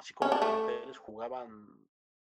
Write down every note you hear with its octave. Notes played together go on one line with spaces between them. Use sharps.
C#4
D4
A3